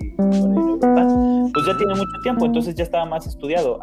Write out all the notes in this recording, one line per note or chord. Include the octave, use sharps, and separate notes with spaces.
G3
E4
B3
E6
A#3